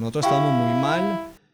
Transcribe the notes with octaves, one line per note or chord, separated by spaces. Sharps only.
E4 G4 F5 G5 C#6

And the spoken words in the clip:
Nosotros estábamos muy mal